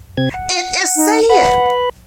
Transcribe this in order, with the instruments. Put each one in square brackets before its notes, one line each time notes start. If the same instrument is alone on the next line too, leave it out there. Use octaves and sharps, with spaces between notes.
[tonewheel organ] C3 C4 G#6
F#5
[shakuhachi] D#4
[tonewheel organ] B4 B5 [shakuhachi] F#5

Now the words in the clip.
It is sin.